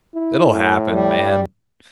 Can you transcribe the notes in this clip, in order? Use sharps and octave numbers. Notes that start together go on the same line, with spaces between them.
E4
A2
G3